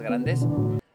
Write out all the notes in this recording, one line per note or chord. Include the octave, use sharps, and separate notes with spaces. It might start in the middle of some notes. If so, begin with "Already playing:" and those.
Already playing: D3
B3
B2 D3
E3 D4
A2 D3 F#3